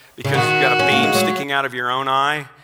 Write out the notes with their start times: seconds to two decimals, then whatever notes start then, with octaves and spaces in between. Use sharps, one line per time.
0.25 C#3
0.34 D#3 F#4
0.79 C#4
0.92 A#3
1.03 G#3
1.15 F#3